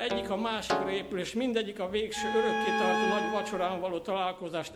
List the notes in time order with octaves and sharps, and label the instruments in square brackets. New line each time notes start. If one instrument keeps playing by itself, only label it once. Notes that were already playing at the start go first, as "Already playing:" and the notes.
[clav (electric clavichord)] A#2 G3
D3 A3 C#4 F4 F#4 G#4
[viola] A3 G#5